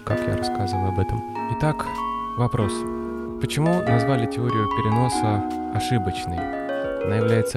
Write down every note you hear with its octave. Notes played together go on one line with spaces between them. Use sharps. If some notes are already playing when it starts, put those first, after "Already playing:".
B3 F4 G#4 D#5
F#5
G#5
A#3 C#4 G#4 A#5
B5
C#6
A#3 F4 G#4
D#5
C#4 G#4 F5
C#6
B5
G#5
B3 D#4 F#4 F#5
F#5
C#4 F4 G#4 F5
D#5
C#5
B4
A#4
B4